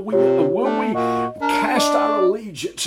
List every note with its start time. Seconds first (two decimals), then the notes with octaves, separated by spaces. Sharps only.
0.12 C3 F4 G4 C#5
0.64 A3 D4
0.95 A#2 F#4 D#5
1.42 D4 A#4
1.76 D5 D#5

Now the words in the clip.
we, uh, will we cast our allegiance